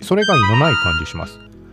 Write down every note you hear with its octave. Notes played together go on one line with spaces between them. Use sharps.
G6
D#6
B5
A#5
F6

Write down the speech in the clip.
それが今ない感じします。